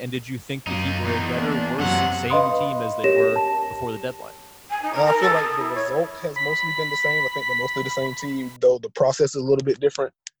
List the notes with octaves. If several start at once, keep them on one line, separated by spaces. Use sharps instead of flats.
F#2 A#3 D#4
E2 D#4
A#3 D4
F#2 C3 F#3 F#5
B4 D#5 F5 B5 C6 D#6
G4 A#4 C#5 A#6 E7
A5
G#5
D#4
A#5
A#4
A4
D#6
E4
C#5
B5 B6